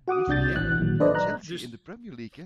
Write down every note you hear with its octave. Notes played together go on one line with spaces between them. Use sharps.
F#4 F#5 D6 D#6
C2 C3 D4 G6 A6
A1 E3 F#6
A#2 D#3 F#3
D4 A4 B4 C5 D5 D#5
A#5 F#6